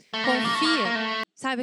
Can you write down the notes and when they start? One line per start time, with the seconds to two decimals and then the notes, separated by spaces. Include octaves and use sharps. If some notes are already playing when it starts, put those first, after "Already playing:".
0.14 A3
0.24 A#3
0.35 A3
0.45 A#3
0.55 A3
0.65 A#3
0.75 A3
0.85 A#3
0.95 A3